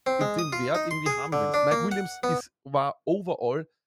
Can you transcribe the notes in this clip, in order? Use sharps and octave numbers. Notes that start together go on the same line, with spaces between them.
C4
G#3
D#6
F4
D#4
C6
G#4
D3
D4
A#3
F#5
B3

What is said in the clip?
in dem Wert irgendwie haben willst. Mike Williams ist, war overall